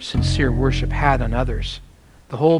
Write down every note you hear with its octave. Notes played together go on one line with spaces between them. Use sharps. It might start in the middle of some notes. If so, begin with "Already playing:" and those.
F1 D#4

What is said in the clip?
sincere worship had on others. The whole